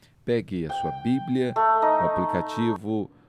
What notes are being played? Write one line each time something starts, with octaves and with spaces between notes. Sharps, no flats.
G5
A3
D#4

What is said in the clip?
Pegue a sua Bíblia, o aplicativo